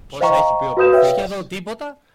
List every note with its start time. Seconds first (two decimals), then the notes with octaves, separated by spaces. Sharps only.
0.21 C5 D#5 F5 G5 A#5 C#6
0.77 F#4 B4 F5 D#6 G6 E7
0.93 B4 C#5 E5 F5 G5